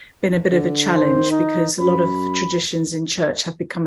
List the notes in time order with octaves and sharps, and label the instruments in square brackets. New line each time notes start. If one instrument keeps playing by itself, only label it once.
[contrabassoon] D3
[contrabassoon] D#3 [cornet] C5
[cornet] D#4
[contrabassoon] F#2 [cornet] B5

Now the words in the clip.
been a bit of a challenge because a lot of traditions in church have become